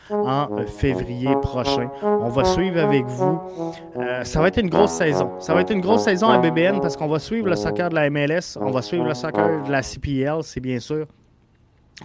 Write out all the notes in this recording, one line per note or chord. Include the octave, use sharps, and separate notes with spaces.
G#3
G#2
F#2
C#3
C#3
G#3
F#3
G#3
F#3
E3
B2
F#2
E2
F#2
F#2
G#2
B2
C#3
G#2
G#2
B2
G#2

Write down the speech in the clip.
en février prochain. On va suivre avec vous. Euh, ça va être une grosse saison. Ça va être une grosse saison à BBN parce qu'on va suivre le soccer de la MLS, on va suivre le soccer de la CPL, c'est bien sûr.